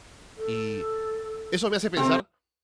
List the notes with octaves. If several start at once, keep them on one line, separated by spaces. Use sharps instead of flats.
A4
C3 A3 C4 A#5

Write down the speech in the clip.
Y eso me hace pensar,